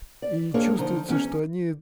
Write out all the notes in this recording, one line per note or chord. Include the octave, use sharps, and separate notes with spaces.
D5
A#3 C4 D4 G#4 A#4 C#5
D3 F3 D#4
E2 C#4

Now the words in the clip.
и чувствуется, что они